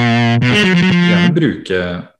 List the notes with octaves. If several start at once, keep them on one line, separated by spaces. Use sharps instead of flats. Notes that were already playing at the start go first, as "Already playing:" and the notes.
Already playing: A#2
B2
G#3
F#3
F3
F#3
F3